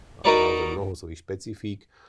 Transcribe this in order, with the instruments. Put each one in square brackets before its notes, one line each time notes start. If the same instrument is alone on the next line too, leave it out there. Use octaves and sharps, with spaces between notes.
[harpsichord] D#4 F#4 A#4 B4 D5 F#5